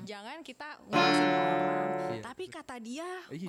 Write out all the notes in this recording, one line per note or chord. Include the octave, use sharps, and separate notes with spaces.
D3 F#3 F4